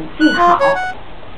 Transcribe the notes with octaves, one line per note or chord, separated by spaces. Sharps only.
F#6
F4
C#5
F#5